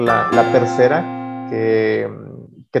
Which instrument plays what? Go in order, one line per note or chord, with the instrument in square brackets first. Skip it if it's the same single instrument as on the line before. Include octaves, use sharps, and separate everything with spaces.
[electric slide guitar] F3 G#4 F#5 [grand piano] D6 E6 A6
[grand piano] A#2 F4 [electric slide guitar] C4 F5 G5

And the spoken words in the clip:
la, la, tercera, que, que,